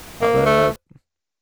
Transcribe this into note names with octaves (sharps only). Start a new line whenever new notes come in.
A#3
A3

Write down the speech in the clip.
Ale